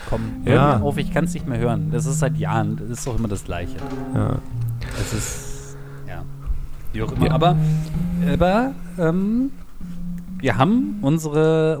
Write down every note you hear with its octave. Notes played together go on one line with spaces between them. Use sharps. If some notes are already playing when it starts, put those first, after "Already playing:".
C4
G#3
F3
D#3
C#3
C#3
C3
C#3
C3
C3
A#2
C3
C#3
D#3
C#3
D#3
F3
F3
F#3
G#3